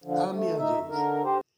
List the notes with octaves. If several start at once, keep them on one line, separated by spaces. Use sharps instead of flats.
D3 F3
A3
D#4 E5
D3 A#4
G4 C5